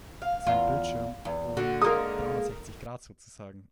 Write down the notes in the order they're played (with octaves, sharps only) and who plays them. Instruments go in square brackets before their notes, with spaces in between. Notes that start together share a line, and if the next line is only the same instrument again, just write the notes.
[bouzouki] F5
[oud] E2 F4
E2
[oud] D3 [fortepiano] F#4
[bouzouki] G#3 A#3 [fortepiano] A#4 D#6